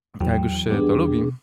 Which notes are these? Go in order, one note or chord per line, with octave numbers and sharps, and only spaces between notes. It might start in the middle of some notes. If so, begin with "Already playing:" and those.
E2 F#3 G5
G3 B3 D4 G#4